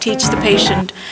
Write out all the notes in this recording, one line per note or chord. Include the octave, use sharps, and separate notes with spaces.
C4
D2 C#3 D4
B1
F3 G#3 A3 B3 C4 D#4
G1 F2 G5 B6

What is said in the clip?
teach the patient,